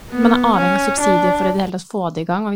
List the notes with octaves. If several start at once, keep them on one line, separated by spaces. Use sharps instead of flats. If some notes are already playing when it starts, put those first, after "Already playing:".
B3
C#4
D4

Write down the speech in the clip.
Man er avhengig av subsidier for å det hele tatt få det i gang, og